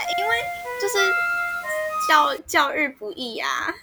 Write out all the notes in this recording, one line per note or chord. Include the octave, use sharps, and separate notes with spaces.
F5
B4
F5 E6 F6
D#5 C6
D#6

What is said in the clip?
因为就是教教育不易啊。